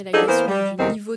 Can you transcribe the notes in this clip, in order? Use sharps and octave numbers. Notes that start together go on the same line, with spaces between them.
F3 F#3 D4 D#4 G#4 A4
E3 A#3 B3 A#4 C5
G3
E2 C3 D#3 C4